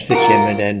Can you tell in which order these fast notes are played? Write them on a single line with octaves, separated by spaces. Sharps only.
F#4 A#4 F4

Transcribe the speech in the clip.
så kommer den